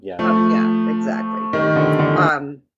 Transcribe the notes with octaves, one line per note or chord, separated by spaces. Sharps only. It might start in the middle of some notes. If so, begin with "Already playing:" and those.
F3 A3
D#3 G3
D3 F3
D3